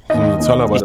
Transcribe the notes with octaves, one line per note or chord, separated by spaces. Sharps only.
D#2 D#3 D#5
D#2 D#3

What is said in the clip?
so eine Sozialarbeiter.